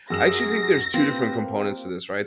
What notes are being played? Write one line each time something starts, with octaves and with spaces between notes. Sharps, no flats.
F#2 G#4 E6 A#6 E7
A#3 C4 F4 G4 B4